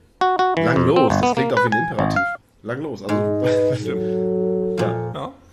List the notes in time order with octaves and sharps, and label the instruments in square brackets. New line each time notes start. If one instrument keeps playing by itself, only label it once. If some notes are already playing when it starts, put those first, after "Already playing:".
[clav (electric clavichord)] F#4
F#4
E3
F2
C4
G1
B3
A#3
B4
G#5
G#1
F5
[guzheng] G#2 [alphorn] G#3 [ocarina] D#5
[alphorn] B4
[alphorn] F#3 [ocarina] A4
[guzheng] A#2 F3